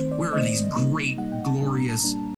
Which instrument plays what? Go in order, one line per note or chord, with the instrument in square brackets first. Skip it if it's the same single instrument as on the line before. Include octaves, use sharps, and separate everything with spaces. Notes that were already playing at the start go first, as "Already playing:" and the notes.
Already playing: [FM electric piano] D#3 A3 C4 C5
D5
D#3 A3 C4 D#5
C3 G3 A#3 D#4
C3 G3 A#3 D#4 F#5
G5
A5
A#2 G3 A#3 D4 A5
A#5
A5
A#2 G3 A#3 D4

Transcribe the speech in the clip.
where these great, glorious,